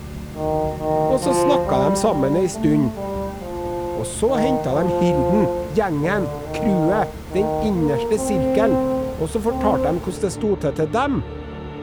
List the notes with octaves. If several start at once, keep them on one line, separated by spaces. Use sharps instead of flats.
D#3
D#3
F3
G3
G3
A3
G3
F3
D#3
F3
D3
D#3
D#3
A#3
C4
C4